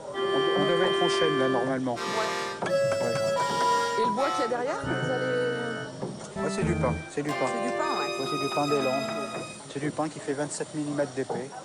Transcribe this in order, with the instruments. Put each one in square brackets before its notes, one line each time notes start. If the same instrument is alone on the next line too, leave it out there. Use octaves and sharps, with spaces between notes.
[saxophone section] F4 G4
[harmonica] F3 G3 A#3
[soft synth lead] C#5 [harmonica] E5
[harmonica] A#3 C#4 A#4 [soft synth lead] B5
[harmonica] F3 F#4 [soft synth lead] E6
[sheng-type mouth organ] C#4 D#6 F6
[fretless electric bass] C3 F#3 [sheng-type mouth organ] D#4 A4 F#6
[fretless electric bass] G3 [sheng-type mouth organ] E5 A5
[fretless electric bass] E2 D#3 A3 [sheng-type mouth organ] G5
[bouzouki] F4 G4 [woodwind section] D5
[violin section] D#6
[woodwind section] A3 C#4 E5